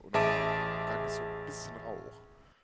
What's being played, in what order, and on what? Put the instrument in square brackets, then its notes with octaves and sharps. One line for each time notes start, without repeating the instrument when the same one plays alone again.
[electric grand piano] A1 G#4 E5 A5 D6 D7